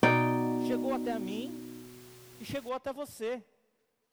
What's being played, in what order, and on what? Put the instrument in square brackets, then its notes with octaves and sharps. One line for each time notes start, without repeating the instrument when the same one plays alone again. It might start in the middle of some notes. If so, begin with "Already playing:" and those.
[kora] B2 D#4 D5 G5